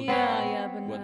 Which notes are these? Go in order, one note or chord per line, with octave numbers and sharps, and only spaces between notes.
B3 C4 B4 C#5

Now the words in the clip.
Iya, kan. iya, benar. Buat